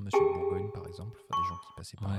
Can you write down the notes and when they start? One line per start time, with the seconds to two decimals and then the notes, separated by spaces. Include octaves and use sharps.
0.13 G4 G#4 G5
1.33 C#6